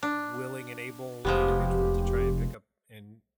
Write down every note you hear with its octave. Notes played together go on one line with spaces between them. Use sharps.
D4
F1 F3 G#3 B3 G4